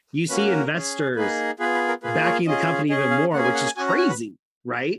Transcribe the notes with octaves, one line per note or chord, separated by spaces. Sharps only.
A#3 C#4 F#4 B4
A#4
C#4 G#4
A#3 D#4 G#4 B4
B3 F4 G#4 B4
B4
A#4
A#3 F4 G#4 B4
C#5
C#4 F4 G#4 D#5
C#4 G#4 D#5
F5
A#3 C#4 G#4 F#5
G#5
F#5
G#5
C#4 F#4 G#5
A#5
G#5
B4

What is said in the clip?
You see investors backing the company even more, which is crazy, right?